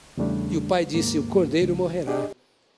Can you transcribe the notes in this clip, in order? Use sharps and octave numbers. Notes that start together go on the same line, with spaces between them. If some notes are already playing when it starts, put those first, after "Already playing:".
E2 C#3 G3 A3 D4
D#2 G#2 A#3
C#2
D4 G4 G#4 D5 D#5